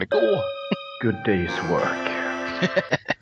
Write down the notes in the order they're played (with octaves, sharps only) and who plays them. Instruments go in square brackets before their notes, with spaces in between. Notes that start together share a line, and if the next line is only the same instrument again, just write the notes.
[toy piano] C#5 [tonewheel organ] D#6
[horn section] G5
[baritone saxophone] F#2 [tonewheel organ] F3 A#3
[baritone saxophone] F2 [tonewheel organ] C5 D5 E5